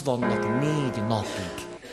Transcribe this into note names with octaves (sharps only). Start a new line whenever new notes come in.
A#1 F3 G#3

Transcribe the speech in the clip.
vannak négy napig.